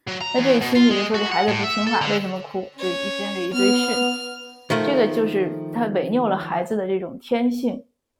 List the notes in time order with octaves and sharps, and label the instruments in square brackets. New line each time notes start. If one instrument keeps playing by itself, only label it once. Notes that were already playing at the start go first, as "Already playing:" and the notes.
[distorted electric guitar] F#3
A#5
E2
B2
F4
G#3
F#4
F#5
A2
E5
A4
D3
[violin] C#4 C#5
[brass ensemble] B3 [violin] F6
[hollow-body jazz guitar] D#3 F3 A3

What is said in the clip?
那这个亲戚就说这孩子不听话，为什么哭？就一开始一堆训，这个就是他违拗了孩子的这种天性。